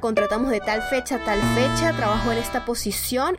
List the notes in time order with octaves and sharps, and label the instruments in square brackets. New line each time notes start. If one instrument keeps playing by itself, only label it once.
[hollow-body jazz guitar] D5
[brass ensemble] E2 F#5
E4 A4
[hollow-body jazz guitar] A#2
[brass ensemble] G3 E4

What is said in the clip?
contratamos de tal fecha tal fecha, trabajó en esta posición